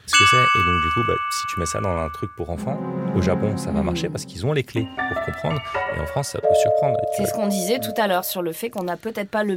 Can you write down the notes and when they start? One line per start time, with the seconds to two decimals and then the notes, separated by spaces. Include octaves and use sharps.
0.13 D6 F#6 G#6 C#7 E7 F#7
2.53 C#3 F3 F#3 G#3 B3 C4
4.76 C4 F7
4.97 F#5 D6 A6
5.16 E5
5.50 D6 C#7 F7
5.74 C#5 F#5 B5 F6 A#6 E7
5.89 C#5
6.43 A4 D5 D#5 F5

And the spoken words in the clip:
ce que c'est. Et donc du coup, bah, si tu mets ça dans un truc pour enfants, au Japon, ça va marcher parce qu'ils ont les clés pour comprendre. Et en France, ça peut surprendre. C'est ce qu'on disait tout à l'heure sur le fait qu'on n'a peut-être pas le